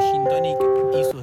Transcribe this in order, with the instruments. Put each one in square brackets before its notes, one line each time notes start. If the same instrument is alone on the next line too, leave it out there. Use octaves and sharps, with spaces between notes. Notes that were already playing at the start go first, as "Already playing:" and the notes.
Already playing: [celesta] G4 G5
C5
G4
C5